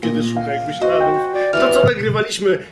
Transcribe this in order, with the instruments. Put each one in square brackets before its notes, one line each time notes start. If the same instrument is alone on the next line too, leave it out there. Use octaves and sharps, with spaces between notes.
[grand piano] A#2 [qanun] D#5
[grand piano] F5
[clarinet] F#4 [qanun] C5 [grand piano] D#5
[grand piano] G5
[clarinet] D5
[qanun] E3 G3 B3 [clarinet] F6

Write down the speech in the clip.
kiedy szuka jakby śladów. To, co nagrywaliśmy